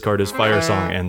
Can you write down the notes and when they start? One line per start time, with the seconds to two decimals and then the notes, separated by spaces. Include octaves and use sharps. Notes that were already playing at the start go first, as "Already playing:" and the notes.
0.23 G#2
0.32 C4
0.41 C#3
0.51 E3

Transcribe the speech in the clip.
card is Fire Song and